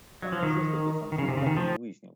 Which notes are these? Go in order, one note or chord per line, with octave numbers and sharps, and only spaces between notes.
F#3
F3
D#3
D#3
C#3
C3
C#3
D#3
F3